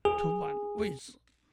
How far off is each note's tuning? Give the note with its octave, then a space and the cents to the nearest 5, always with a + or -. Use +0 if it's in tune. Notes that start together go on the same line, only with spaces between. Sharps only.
G#4 -15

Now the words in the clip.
图板位置，